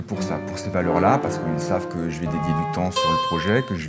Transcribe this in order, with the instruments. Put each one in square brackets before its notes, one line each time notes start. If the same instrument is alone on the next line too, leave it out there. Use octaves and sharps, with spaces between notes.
[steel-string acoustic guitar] G2 F#3 D5
[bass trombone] D3 [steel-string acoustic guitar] G4
[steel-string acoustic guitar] G2 D#3 D#4 [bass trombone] F3
[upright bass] D#3 E3 [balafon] F#3 [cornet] G#4 [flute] C#6
[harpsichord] C5